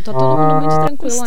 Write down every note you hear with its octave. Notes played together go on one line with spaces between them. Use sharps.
C3
D#3
D#3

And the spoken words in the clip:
Tá todo mundo muito tranquilo Os ainda.